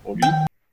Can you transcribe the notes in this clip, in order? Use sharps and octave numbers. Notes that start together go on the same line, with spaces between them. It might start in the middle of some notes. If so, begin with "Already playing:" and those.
F3
D#3 G5